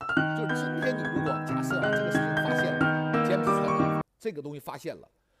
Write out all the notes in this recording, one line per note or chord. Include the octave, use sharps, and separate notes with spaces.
E6
F6
D#3 F#6
B3 G6
G#3 G#6
G#6
D#3
E6
C3 E6
F6
G#3 F#6
G6
D#3 G#6
G6
B3
G6
D#3 F6
A#3 E6
G3 D6
C#6
D#3